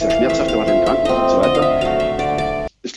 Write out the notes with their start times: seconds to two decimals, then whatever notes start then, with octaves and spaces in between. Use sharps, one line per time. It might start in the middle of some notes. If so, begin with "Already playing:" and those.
Already playing: E3 A3
0.10 F5
0.29 A3 C4 E5
0.48 F5
0.67 F3 E5
0.86 E5
1.05 A3 C4 D#5
1.43 D3 D#5
1.55 F5
1.62 E5
1.81 F#3 A3 F5
2.00 E5
2.19 D3 D5
2.38 D5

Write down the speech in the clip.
sehr schmerzhaft, er war im Krankenhaus und so weiter. das